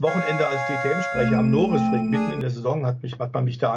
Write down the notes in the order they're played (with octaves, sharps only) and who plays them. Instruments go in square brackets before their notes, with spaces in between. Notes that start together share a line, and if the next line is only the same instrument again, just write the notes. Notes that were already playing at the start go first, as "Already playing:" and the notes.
[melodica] C#5 F5 [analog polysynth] G#5
[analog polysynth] A#1 A3 D#7
[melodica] C4
D4 G#4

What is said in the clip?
Wochenende als DTM-Sprecher am Norrisring mitten in der Saison hat mich hat man mich da